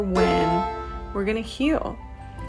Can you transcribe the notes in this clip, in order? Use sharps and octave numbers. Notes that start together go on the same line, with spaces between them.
F4 A4 E5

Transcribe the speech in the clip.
when we're going to heal.